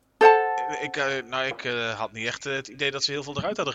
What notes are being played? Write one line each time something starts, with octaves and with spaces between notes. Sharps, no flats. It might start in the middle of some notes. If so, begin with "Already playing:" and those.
A4 C5 F#5 A5